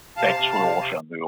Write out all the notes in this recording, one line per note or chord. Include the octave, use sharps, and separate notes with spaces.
C3 F5 A5
C3
C3
C3